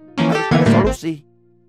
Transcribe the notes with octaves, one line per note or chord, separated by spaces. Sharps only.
E3 F3 A#3 C#4
G4 A4
D3 E3 A#3 B3 D#4 G#6
A2 D3 G3 A3 A#3
G#1 C4